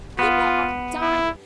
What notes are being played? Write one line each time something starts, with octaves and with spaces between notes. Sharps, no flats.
B3 F4
E4